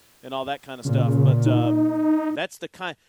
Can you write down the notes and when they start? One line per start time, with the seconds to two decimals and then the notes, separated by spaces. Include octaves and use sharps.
0.85 A#2 C#3
1.46 D#4